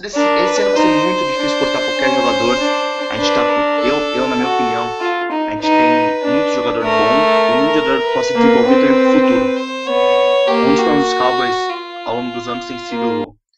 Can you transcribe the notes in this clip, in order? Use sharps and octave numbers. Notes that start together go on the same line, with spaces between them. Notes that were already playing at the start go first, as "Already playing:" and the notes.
D4 A#4
B4
D#4 C5
D4
C#4
D4
D4 B4
A#4
A4
F#4
F4
D#4
D#4 B4
D4
A3 A#4
B4
A#3
C4
B4
C5
B3 C#5
A#3 G4
F#4
F4
A#3